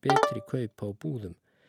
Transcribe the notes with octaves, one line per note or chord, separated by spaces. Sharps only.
G4
A4
D5